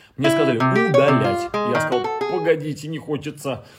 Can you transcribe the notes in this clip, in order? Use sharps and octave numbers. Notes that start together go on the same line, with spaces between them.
E4
C3
G4
C#5
C3
F4
G#3
D#3
F#4
A4
G#4